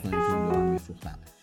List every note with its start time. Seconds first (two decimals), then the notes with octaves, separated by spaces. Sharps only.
0.12 G#4
0.31 G#3
0.50 F#4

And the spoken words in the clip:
سونی تو این دوران میفروختم.